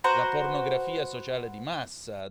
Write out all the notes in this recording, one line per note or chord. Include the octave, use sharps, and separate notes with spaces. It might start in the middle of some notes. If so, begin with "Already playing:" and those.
F#4 B4 C5 A#5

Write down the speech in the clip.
la pornografia sociale di massa,